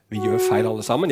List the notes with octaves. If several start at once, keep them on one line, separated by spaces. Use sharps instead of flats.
F#4